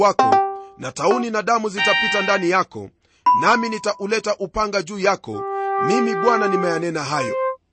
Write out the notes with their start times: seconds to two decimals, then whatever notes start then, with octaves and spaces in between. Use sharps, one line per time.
0.19 C4
0.32 G4
1.11 F#4
1.77 G5 A#5
3.26 B5
5.32 G4
7.16 C5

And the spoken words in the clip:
wako na tauni na damu zitapita ndani yako nami nitauleta upanga juu yako mimi bwana nimeyanena hayo.